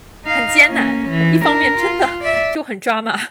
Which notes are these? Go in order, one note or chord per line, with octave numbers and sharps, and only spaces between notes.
D#4 F5
A#3 C#4
E3
D4 A#4
F4
D5 E5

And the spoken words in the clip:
很艰难，然后一方面真的就很抓马